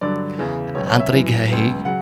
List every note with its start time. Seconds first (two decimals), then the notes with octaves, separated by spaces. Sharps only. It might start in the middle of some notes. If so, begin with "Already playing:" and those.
0.01 G2 D3 F#3 D5
0.38 E2 C#3 E3
0.75 C#2 B2 F#3 C#5
0.87 C#5
1.00 E5
1.12 F#2 E3
1.48 C#2 B2 F#3
1.85 C#3 F#3 F#5